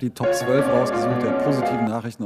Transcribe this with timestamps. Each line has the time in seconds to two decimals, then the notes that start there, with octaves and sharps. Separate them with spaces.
0.23 F4 C#5
0.41 B2
0.58 C#4 D5
0.66 C#5
0.75 G#3 D5
0.92 F4 D5
1.10 B2
1.28 C#4
1.45 G#3
1.62 G#4 F5